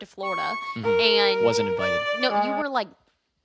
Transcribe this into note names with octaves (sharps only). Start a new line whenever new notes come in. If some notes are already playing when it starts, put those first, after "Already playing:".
C#6
A#4
D5
G#3